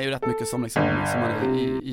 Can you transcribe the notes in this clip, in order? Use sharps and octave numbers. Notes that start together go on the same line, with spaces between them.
A4
G1
C3